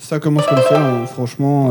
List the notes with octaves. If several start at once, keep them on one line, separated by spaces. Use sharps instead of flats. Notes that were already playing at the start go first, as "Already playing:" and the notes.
D5
E5
C5
E5
G4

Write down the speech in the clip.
Ça commence comme ça, hein, franchement.